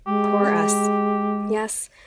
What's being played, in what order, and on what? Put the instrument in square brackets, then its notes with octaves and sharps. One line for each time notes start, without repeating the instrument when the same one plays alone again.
[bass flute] G#3 [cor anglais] G4